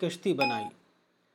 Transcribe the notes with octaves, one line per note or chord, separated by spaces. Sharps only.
G#5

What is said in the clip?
کشتی بنائی